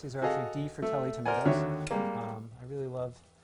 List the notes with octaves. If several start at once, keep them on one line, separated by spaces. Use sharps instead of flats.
F#4 G#4 A4 D#5 F5
A3
A#4 C5 D5 F#5 G#5
D#2 D3 D#3 F#4 C#5 E5
G3 G#3 A#3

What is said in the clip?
These are actually Di Fratelli tomatoes. Um, I really love